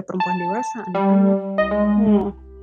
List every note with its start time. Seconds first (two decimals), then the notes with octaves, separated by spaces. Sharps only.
0.20 A5
0.94 G3
1.58 D#5
1.71 G#3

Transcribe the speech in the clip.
perempuan dewasa, anak-anak. Hmm.